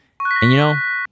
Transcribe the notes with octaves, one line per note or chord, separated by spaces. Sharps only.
C#6
F#6
B6
A#6
B6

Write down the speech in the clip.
And you know,